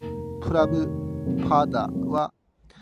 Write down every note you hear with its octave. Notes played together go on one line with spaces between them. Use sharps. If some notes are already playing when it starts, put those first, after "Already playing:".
Already playing: F1 D#2 D#3 A#3 A#4
F1 D#2 D#3 A#3 C#5
F2 C3 D#3 F#3 A#3
C3 D#3 F#3 A#3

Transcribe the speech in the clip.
プラブパーダは、